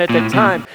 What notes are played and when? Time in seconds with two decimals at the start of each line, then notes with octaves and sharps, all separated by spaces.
0.09 A#2
0.21 A2
0.33 C3
0.39 A#2